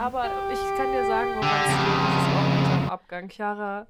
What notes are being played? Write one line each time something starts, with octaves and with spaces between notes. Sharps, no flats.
G4
D3
F2 C#3